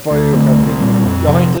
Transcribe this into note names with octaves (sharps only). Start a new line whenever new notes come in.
D2
D3 A3 C4
C2
A#2 G3 C4
F2
C3 F3 C4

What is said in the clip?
upp, har ju skärpt till sig. jag har inte